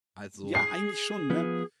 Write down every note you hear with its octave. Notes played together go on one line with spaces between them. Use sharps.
G#4 G#5 C7
F3 B3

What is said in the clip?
Also, Ja, eigentlich schon, ne?